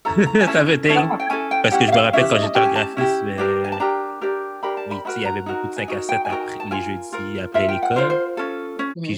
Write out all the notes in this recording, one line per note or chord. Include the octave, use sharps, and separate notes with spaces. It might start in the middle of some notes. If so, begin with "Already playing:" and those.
C#4 E4 A4 A#5
A#5
G#5
C#4 E4 A4 A5
C#4 E4 A4
G5
C#4 E4 A4 G#5
G5
G5
C#4 E4 G4 F#5
E5
F5
C#4 E4 G4 E5
D#5
C#4 E4 G4 G5
G#5
A5
C#4 E4 G4
D4 G4 A#4
G#5
A5
D4 G4 A#4 A#5
D4 G4 A#4
D4 G4 A#4 B5
A5
B5
D#4 F#4 A#4 B5
A#5
D#4 F#4 A#4
G#5
D#4 F#4 A#4
G5
G#5
D#4 F#4 A#4 G5
A5
F4 A#4 G#5
F4 A#4
F4 A#4 E5
G5
F#5
F4 A#4 C5
C5
C#4 F4 A4
C#4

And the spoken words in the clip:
Ça fait thing. Ah. Parce que je me rappelle quand j'étais en graphisme, euh, oui, tu sais, il y avait beaucoup de 5 à 7 après, les jeudis après l'école. Puis Mhm.